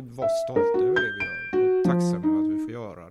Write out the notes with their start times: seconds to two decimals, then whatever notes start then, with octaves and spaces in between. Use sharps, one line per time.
0.22 E5
0.56 A#4
0.74 F#4
0.96 G6
1.20 D7
1.53 F#4
1.85 F3
2.23 D#4